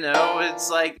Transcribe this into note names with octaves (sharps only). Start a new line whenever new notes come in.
E3 D4 F4 A#4 F5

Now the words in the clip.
know, it's like